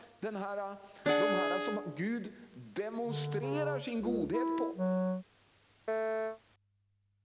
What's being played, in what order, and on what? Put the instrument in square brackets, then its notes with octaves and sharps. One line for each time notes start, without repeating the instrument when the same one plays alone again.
[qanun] D4 F#5 [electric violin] G#4
[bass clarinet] D3
C#3
C#2
E4
F#3
[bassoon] A3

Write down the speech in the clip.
den här, de här som Gud demonstrerar sin godhet på.